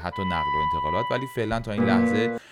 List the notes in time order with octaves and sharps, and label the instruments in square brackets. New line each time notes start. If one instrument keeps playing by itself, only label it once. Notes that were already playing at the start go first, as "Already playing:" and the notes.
[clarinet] B5
[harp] A#2 [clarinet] B4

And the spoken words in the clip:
حتی نقل و انتقالات. ولی فعلا تا این لحظه